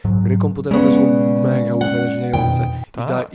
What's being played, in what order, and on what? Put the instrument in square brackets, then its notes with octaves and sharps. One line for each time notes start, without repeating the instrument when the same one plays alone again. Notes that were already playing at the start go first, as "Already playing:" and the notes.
[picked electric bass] G#2 F#3
[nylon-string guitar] C#3 B3 [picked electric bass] G#3 [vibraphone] C#4 D5
[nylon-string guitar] F#5
[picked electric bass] F2 B2 D#3 [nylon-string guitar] G5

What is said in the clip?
Gry komputerowe są mega uzależniające i, da, Tak.